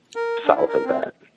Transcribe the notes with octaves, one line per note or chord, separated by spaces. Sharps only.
A#4
D4
E4
A#4
C4